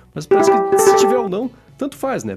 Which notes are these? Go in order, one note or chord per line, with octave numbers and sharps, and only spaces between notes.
G4
E4
G4
G4
A4
G4
A4
G4